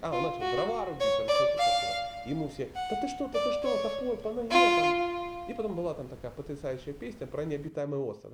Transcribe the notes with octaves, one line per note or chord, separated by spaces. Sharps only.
F4
F#4
C#5
D5
F5
F#5
D5
C#5
F4